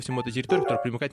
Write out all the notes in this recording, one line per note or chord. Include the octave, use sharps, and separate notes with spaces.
A5
G#2
F#4 G4 A4 B4 G5 G#5
C#5 D5 F5 F#5